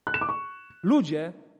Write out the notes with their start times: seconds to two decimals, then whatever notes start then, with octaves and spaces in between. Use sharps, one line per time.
0.07 F#6
0.14 E7
0.21 D6
0.29 C#6